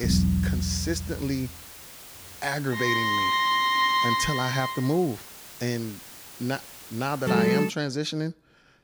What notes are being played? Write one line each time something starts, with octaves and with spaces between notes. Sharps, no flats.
E1 B1
C6 A#6
F#3 G#3 A4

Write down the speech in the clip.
It's consistently aggravating me until I have to move. And not, now that I am transitioning,